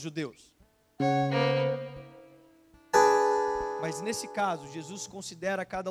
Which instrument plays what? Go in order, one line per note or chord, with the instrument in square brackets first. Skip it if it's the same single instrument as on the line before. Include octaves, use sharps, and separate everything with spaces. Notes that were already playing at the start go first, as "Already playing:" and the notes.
[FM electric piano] C#3 [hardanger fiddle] C#5 [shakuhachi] F#5
[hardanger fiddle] A#3 B3 [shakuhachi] C5
[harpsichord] D4 G#4 B4 A5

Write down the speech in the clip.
judeus. Mas nesse caso, Jesus considera cada